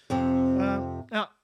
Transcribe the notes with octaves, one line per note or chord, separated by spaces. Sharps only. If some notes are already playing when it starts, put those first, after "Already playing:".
F2 C3 C4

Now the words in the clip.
Uh, ja,